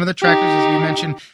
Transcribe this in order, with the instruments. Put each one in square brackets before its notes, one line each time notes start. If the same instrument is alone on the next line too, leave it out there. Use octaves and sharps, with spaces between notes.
[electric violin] D#4 G4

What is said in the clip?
of the trackers, as we mentioned,